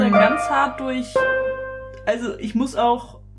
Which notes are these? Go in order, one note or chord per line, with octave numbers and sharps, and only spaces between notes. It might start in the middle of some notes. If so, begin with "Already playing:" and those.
D#5 F5 D6
C5